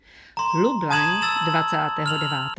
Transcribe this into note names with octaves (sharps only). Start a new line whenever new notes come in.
A#5 C6
A5 D#6 G#6 E7 F#7
E6 A6 E7 F#7
F6 F7 F#7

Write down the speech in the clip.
Lublaň 29.